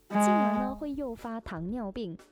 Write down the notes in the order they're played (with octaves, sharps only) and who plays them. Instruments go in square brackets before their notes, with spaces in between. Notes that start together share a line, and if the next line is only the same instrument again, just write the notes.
[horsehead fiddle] G#3